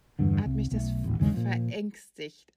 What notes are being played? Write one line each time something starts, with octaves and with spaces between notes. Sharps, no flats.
E2 G2 D3
C2
B1 A3
D#1 A1
G1 D#2 C#3 G#3
A#2 F3